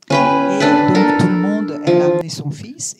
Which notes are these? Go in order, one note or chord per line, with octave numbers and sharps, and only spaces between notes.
C#4 B4 G5
D4 A4 B4
A4 A#4
F3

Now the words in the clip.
Et donc tout le monde, elle a amené son fils.